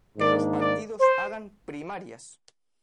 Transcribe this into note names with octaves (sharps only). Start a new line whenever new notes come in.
G#2 D#3 A#3 D4 D5
D5
C5